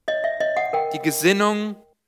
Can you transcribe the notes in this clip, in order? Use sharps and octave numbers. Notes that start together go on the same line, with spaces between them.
C#5 D#5
E5
C#5 D#5
F#5
A#4 G5